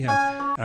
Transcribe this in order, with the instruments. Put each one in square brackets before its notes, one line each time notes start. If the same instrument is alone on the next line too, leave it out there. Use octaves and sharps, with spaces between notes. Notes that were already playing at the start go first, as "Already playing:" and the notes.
[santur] C#4 [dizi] G#5
[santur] C#4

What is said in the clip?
him. And